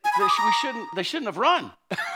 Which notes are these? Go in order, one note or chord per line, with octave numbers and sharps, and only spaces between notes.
G#5
B5
D#6
D6
A#5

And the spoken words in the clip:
that we shouldn't they shouldn't have run.